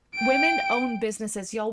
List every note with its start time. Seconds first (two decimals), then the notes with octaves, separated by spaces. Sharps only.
0.15 G5 D7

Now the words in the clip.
women owned businesses, y'all.